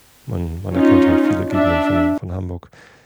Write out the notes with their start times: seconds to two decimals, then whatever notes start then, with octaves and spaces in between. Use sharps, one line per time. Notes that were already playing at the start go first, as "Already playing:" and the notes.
0.73 C#4 D#4 F4
1.50 D4 E5